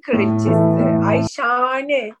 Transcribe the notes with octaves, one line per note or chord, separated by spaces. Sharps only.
A2
E3 A3 E4
A2